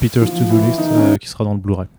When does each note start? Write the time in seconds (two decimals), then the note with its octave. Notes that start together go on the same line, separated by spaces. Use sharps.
0.22 F3 F4
0.50 E3 E4
0.78 D#3 D#4
0.98 C#4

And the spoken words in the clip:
Peter's To-Do List, euh, qui sera dans le Blu-ray.